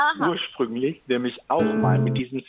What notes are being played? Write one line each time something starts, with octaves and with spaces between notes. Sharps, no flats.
A3 D4 E4 G#4
C3 G#3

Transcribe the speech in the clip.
Aha. ursprünglich nämlich auch mal mit diesem